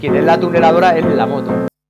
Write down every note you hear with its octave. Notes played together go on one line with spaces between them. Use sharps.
B2 F#3 A3 C4
B2 F#3 A3 C4
B2 F#3 A3 C4
B2 F#3 A3 C4